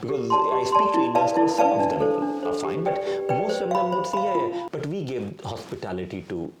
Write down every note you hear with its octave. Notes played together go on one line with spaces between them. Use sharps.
G4
D5 A5 C6
G4
D5 A5 C6
E4
B4 D5 F5 A5
E4
B4 D5 F5 A5
D4
A4 C5
D4
A4 C5
G4
B4 D5 G5
G4
B4 D5 G5
C5
F5 B5
C5
F5 B5
F4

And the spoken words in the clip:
Because I speak to Indian scholars, some of them are fine, but most of them would say, yeah, yeah but we gave hospitality to